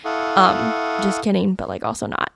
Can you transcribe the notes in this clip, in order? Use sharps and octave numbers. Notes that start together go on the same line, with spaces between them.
E4 A4 F5 F#5 C#6 D#6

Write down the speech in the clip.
Um just kidding but like also not.